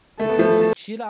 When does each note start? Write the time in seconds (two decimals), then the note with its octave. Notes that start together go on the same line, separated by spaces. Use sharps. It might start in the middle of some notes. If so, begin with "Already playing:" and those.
0.20 A3 A4
0.29 B3
0.39 F3 A3